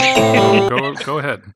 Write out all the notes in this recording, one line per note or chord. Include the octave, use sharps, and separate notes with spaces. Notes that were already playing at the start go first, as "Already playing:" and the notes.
Already playing: C4
A2 A#5
G3